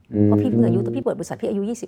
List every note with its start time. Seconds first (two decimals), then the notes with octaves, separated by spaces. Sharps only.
0.15 G#2
0.52 A#2